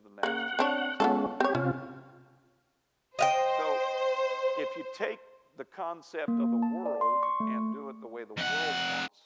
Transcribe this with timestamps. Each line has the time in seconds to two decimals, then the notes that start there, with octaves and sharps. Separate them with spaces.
0.23 C#3 A#3 F#5
0.59 C4 D4 C#5
1.00 G#3 B3 C#4 F4 A4
1.40 C4 G4 C#5
1.55 C3 C#4 F4
3.19 C5 D#5 F5 G5
6.28 A#3
6.62 A5
6.86 D5
7.01 C6
7.23 C#6
7.40 A3
8.38 F2 F#5